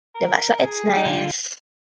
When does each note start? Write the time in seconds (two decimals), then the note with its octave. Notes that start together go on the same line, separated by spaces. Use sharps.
0.15 A#4
0.60 G#4
0.97 D#4
1.05 D3 F4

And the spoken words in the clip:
'di ba? So, it's nice.